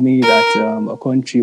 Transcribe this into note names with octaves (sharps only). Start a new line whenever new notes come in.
A#4